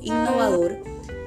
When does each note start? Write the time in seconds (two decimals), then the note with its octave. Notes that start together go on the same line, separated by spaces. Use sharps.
0.09 D#4
0.27 C4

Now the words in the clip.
innovador